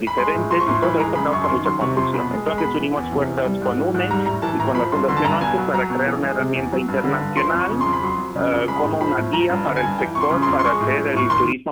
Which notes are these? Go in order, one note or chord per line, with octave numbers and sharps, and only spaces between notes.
B5
G#3 C6
A2
F3 C6
C#6
A2 C6
E3 B5
G#3 A#5
C#3 B5
F#2 C#6
C6
D#3 C#6
F#3 C6
C3 C#6
F2 C6
B2 B5
G#3
G#3
B5
B2
E3
E2
C3
E2
G3
G#2
E3
G#2
G3 A#5
A2 A#5
E3 A5
A2 A#5
F3 B5
G2 C6
D3 C6
A5
G2 A#5
B2 G#5
F#3
F#3 A#5
B2
E3
G#3
C3
E2
F#3
G2
D3
G2
F3 C6
F2
C#6
C#3
C6
F2
B5
F#3 C6
F2
C#3
F2
G#3 B5
A2
F3 B5
A2
F3 A#5
G2
D3
G#5
G2
E3 G5
F2 C#6
C6
C#3
C6
F2
C6
G#3 C#6
A2
F3
A2 C#6
D#3 C6